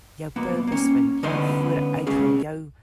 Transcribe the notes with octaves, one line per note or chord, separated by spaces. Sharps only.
B1 A#3 B3
A#3 C#4
D3 A3 B3 C#4 D#4 C6
G#3 C#4 G#4